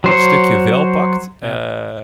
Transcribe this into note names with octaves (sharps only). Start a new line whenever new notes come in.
F#3 C5 C#5